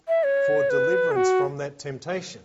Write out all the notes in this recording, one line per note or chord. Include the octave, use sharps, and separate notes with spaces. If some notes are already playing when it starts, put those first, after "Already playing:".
E5
C#5
B4
G#4
F#4